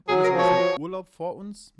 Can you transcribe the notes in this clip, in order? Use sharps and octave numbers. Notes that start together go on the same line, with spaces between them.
F#3 G#4
A#4
F3
C#5